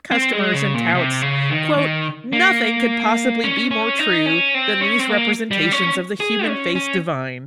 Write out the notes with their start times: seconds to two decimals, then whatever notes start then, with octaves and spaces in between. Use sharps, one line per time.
0.11 C4
0.32 G#3
0.53 C#3
0.74 A#2
0.95 C3
1.22 C#3
1.50 D#3
1.78 D#3
2.33 A#3
3.44 C#4
3.71 C#4
3.99 D#4
4.26 C#4
4.54 C4
4.81 C#4
4.99 C4
5.10 A#3
5.51 G3
5.72 C#4
6.20 G#4
6.47 C#4
6.75 C#4